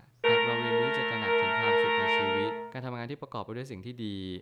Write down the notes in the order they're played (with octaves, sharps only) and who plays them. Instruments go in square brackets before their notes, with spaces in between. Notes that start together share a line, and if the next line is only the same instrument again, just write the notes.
[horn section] A3 A#4